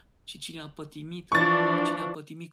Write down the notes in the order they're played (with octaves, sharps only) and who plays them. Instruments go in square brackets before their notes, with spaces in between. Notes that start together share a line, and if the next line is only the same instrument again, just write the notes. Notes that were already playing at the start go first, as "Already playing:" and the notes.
[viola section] E3 F3 D4 [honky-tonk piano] C#6 A6